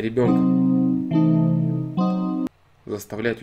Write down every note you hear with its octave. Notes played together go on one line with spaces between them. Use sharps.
C3 F#3 C4 D#4
C3 E3 A3 D#4
F#3 C4 D#4